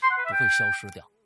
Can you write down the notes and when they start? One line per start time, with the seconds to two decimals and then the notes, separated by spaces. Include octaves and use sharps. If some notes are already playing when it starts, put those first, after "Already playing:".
0.03 C6
0.10 F#5
0.18 B4
0.25 E5
0.33 G5